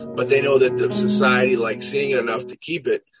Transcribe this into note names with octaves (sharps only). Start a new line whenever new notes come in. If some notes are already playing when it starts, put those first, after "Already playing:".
Already playing: C#3 A#3 D#5
B2
B3
B2
G#3
B2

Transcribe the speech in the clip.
but they know that the society likes seeing it enough to keep it.